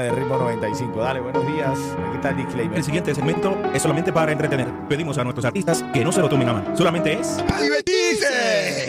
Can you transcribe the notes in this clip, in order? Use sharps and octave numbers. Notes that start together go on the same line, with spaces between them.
F2 A#4
A4
A#4
F3
C#3
F2
C#3 A#4
C#3
F2
F2
E3
G#3
B3 G#4
G#4
G4
G#3
F#4
E3 E4
B3 D#4
G2 E4
G2
D3
G2
B3 F#4
F4
D3
D#4
G3 E4
G3 E4
G3 D#4
E4
G2
F4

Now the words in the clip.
de Ritmo 95. Dale, buenos días. Aquí está el disclaimer. El siguiente segmento es solamente para entretener. Pedimos a nuestros artistas que no se lo tomen a mal. Solamente es... ¡A divertirse!